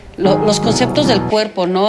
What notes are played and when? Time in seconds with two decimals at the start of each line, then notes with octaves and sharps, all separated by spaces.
0.25 G#2 D#3 F#3 G#4
0.64 C2 B2 F#3
1.04 E2 B2 F#3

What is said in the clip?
los conceptos del cuerpo, ¿no?